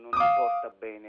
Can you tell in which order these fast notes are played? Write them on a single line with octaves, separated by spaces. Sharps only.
D#6 D6 F5